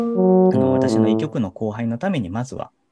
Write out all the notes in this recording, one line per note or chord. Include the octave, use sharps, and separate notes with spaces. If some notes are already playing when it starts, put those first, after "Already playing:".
Already playing: A#3
F#3
C3
A2